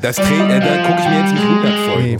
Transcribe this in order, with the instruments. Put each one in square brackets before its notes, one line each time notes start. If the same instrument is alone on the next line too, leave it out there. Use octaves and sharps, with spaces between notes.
[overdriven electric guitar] G3 [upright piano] D5
[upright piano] D#5
[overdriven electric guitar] F3 [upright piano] F5
[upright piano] F5
[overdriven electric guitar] G3 [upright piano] G5
[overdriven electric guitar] G#3
G#3